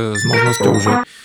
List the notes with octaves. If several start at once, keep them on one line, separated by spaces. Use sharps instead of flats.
A6
A#4
B6
G#2
A#6
B3